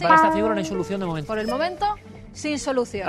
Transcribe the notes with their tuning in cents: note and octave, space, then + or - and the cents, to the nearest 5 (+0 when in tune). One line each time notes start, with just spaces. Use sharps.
D#4 +40
A4 +30
D5 +45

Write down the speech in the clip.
para esta figura no hay solución de momento. Por el momento, sin solución.